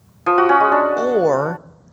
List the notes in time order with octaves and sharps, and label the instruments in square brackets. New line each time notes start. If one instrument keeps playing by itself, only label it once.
[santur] F3
F#4
C#4
G#3
D4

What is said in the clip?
Or